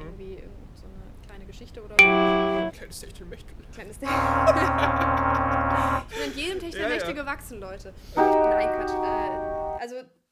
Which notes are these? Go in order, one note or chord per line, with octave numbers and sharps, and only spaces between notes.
F#3 E4 G4 D6 D7
D#2 A#2 C4 C#4
D#4 F#4 G4